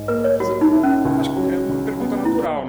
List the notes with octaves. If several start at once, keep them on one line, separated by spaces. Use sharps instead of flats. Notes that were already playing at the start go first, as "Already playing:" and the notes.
Already playing: G#2
A#3 B4
C#5
F#3 F#4
D#4
E4
C#4
C#2
F#3
C#3
B3
E4